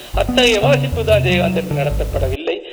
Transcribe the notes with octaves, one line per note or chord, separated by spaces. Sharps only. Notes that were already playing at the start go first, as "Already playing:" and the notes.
G1
B3
C#3
E2
C3
F#3
D3
G#1
F1